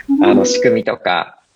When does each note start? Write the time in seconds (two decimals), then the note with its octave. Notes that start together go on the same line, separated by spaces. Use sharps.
0.08 C#4
0.16 D4
0.24 F4
0.32 B3
0.40 B4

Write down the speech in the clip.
あの、仕組みとか、